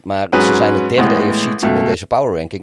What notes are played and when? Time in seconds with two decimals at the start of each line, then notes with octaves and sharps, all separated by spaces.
0.33 G#2 F#3 C#4 G#4 B4
0.98 A1 A2 G#3 B3
1.63 C#2 B2 A3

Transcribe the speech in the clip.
Maar ze zijn het derde AFC-team in deze power ranking.